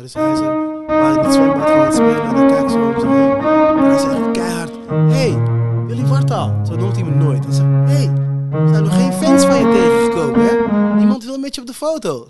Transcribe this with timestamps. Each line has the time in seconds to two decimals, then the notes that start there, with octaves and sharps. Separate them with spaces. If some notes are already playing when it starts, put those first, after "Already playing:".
0.17 D#4
0.90 D#4
1.26 C#4
1.62 D#4
1.98 A#3
2.34 C#4
2.71 A#3
3.07 C#4
3.44 D#4
3.80 C#4
4.16 A#3
4.89 D#3
5.26 A#2
5.98 C#3
6.34 G#2
6.71 A#2
7.07 C#3
7.44 C#3
8.53 D#3
8.89 F#3
9.25 C#4
9.62 A#3
10.34 A#3
10.70 G#3